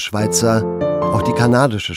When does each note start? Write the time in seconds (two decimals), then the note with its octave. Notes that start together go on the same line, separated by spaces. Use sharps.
0.20 F2 A4
0.40 A3
0.61 F3
0.81 D3 D5
1.01 F2 C6
1.22 A3 A#5